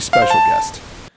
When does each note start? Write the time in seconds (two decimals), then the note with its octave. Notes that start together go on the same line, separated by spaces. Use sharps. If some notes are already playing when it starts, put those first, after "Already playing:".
0.13 F5
0.22 C5
0.30 A5